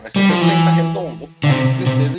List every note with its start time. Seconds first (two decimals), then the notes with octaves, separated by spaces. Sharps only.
0.16 G3
0.29 F3
0.41 E3
1.44 D3
1.50 C3
1.86 C3